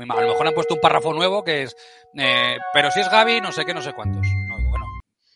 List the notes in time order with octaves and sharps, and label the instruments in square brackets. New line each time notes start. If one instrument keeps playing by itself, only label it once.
[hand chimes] A#4 F#5
[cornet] C#5
F#5
F#4
[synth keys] G2
C7
B1
C6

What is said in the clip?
A lo mejor han puesto un párrafo nuevo que es, eh, pero si es Gaby, no sé qué, no sé cuántos. No, bueno,